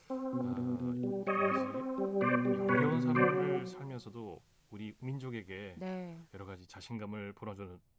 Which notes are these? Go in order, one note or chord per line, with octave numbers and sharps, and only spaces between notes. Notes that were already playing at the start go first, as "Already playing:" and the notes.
C4
B2
B2
B2
G3
G3 C#5 D#5
C4
C4
G3
B2 C5 D5
G3
B2 B4 C#5
B2
F#3 C5 D5